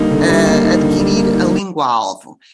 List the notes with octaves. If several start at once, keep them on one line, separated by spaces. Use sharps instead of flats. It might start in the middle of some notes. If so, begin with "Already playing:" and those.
Already playing: D3 G3 A#3 D#4
D3
G3
A#3
D#4
D3
G3
A#3
D#4